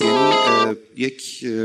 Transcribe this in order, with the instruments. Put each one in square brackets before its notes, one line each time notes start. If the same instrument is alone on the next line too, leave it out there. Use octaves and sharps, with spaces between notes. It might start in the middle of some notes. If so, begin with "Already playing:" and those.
[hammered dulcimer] G#3 C4 E4 A4 [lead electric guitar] G#4
[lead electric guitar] G4
G#4
G4